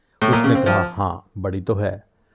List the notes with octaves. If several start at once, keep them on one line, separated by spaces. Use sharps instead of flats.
A2
A#2
C#3
C4
F3